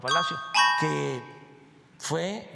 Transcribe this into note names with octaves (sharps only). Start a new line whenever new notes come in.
C#6 D#6 G6
G#5 A5 B5 C#6 G6 A#6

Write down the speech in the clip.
Palacio, que fue